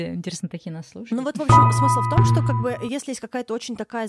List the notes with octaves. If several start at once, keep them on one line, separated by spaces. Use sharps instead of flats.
A#2 B5 D#6
A#2